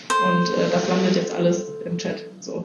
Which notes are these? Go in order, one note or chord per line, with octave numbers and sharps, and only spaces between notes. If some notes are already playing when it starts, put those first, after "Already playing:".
A4 C5